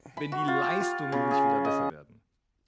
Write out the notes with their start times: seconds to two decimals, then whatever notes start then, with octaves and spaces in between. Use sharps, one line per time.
0.17 B5
0.32 F#4
0.48 F4
0.64 G4
0.80 F4
1.12 C#3
1.31 G#4
1.65 D#5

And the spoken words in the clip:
wenn die Leistungen nicht wieder besser werden,